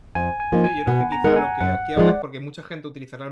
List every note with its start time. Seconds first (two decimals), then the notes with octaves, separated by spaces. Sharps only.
0.15 F2 G#5
0.40 G#5
0.52 F3 A#3 D#4
0.64 G#5
0.87 B2 F#5
1.12 A#5
1.24 G#3 B3 D#4 A#4 F#5
1.36 G#5
1.61 F#2 F#5
1.96 F3 G#3 D#4 D5